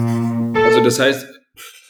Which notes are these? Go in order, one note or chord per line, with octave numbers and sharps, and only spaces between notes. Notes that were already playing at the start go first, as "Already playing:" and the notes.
Already playing: A#2
A4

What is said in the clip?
Also das heißt,